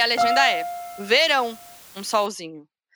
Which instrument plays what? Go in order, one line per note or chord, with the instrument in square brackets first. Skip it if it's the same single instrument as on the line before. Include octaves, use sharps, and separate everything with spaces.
[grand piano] F5 E6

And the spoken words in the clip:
a legenda é: verão, um solzinho.